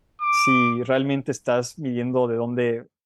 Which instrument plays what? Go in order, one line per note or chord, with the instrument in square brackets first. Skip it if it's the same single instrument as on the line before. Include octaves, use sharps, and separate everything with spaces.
[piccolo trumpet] D6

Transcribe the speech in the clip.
Si realmente estás midiendo de dónde,